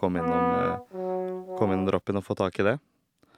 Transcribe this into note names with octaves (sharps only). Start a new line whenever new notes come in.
B3
F#3
F#3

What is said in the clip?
komme innom, komme innom drop-in og få tak i det.